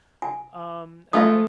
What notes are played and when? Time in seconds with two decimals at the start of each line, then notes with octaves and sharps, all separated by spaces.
0.22 G#5
1.13 G#3 A3 F4 E5 D#6